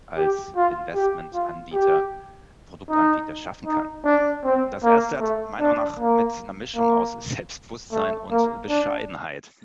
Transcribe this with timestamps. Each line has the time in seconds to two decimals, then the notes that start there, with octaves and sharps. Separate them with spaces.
0.18 G4
0.56 F4
0.95 G4
1.34 F4
1.74 G4
2.90 D#4
3.66 D#4
4.05 D4
4.44 C4
4.83 A#3
5.21 A3
5.60 D4
5.99 A#3
6.76 A#3
7.92 A3
8.31 A#3
8.69 D4